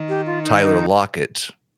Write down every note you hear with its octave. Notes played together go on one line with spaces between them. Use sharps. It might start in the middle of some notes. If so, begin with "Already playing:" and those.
Already playing: D#3
G4
F4
D#4
D#4